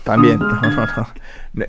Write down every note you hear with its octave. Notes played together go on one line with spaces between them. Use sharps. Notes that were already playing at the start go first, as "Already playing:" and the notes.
D3 D#6
G#3 F6
D3 G#6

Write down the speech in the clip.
También, no, no, no.